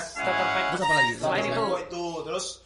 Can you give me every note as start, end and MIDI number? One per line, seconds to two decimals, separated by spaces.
0.17 0.72 56
0.17 0.72 61
0.17 0.72 64
0.17 0.72 77
0.17 0.72 78
0.17 0.72 80
0.82 1.07 82
1.20 1.72 61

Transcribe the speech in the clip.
starter pack. Terus apa lagi? Selain itu, itu terus